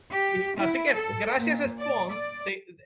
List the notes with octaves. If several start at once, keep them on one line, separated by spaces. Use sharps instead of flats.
G4
E4
A4
A#2
D5
D5